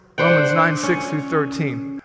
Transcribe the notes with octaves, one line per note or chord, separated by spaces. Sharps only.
D4 C5 F#5 G5
C#4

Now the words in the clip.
Romans 9 6 through 13.